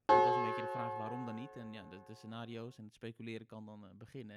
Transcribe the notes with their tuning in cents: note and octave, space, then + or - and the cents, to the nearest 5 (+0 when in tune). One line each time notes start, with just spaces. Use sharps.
F#4 +0 A4 -40 C#5 -45